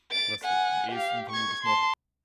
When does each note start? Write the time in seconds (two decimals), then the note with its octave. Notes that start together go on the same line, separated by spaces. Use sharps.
0.11 A6 D7
0.44 F#5 G#5
0.92 G4 F5
1.30 C#6 G#6
1.63 A5 C6